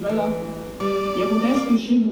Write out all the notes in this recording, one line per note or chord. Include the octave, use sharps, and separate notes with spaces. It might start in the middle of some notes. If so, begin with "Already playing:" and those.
E3 F#3
G3 D5
A#3